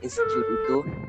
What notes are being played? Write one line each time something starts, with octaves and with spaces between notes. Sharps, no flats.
A#4
A4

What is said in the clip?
insecure itu